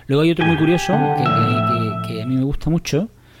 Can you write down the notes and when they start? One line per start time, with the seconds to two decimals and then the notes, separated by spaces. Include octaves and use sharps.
0.41 G4 G#5
0.93 D3 F#5 A5
1.26 A2 F3 E5